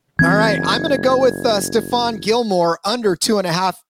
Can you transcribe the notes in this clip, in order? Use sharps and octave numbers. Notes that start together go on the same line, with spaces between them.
F#1 E3 C4 G#6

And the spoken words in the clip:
All right, I'm going to go with uh, Stephon Gilmore under two and a half